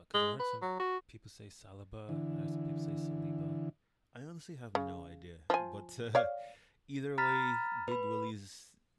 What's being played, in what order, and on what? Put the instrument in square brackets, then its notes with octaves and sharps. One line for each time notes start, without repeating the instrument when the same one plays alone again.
[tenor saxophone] G#3
B4
F#3
F#4
[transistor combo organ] D3 E3
[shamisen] C#3
F3 G#5
C#5 D5 F5
[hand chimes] A#5 B5 F6 A6 B6
B4 B5